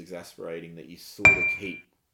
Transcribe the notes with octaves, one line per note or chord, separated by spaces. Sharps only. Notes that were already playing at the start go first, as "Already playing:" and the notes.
D7